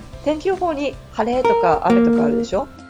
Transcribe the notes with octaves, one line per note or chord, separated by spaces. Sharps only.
A#4
A#3